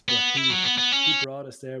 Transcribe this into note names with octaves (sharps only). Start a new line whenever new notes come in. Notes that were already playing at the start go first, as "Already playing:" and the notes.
B3
E4
F#3
B3
B3
C#4